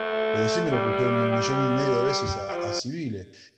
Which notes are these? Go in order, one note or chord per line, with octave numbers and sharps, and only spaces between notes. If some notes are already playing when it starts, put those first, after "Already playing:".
Already playing: A3
G3
G3
G3
F3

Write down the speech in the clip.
Pero sí me lo crucé un millón y medio de veces a, a civiles.